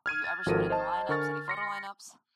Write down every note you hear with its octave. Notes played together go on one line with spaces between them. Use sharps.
F6 G#6 D#7
A6
G#1 F3 F#4 A4 A#4 D#7
C5 D#5 A5
D3 A#4 G#5 C#6 F6 A6
C6 A#6 C#7